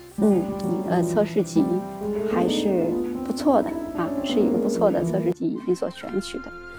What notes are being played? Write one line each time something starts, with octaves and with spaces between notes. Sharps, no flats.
G3
G3
G3
F#3
F3
E3
G3
G#3
A3
B3
D4
D#4
D4
D#4
F4
B3
C4
D4
D#4
E4
E4
E4
D4
C#4
C4
B3
A#3
G#3
F3
E3
A#3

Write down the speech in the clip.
嗯，你的测试集还是不错的啊，是一个不错的测试集你所选取的，